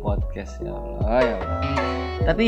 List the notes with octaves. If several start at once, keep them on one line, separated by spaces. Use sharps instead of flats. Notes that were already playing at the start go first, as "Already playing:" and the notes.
A#4 C#5 A#6
F2 E5
C#3
C4 F#4 C#5 A5 C7
G2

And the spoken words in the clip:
podcast ya Allah ya Allah. Tapi